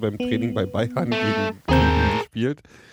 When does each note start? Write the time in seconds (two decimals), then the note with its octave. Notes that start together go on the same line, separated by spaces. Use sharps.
0.20 B3
1.12 A3
1.69 D#2 C4 G#4 A#4 G6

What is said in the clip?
beim Training bei Bayern gegen, gegen ihn gespielt